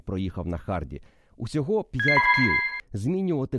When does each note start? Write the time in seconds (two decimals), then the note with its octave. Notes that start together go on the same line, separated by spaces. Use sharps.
2.00 G#6
2.08 C7
2.17 B5
2.25 G#6
2.34 C7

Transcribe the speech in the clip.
проїхав на харді. Усього 5 кіл. Змінювати